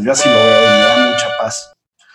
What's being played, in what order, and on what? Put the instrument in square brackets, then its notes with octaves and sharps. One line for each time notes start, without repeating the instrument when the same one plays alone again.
[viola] D5 F#5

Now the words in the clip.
Yo así lo veo y me da mucha paz.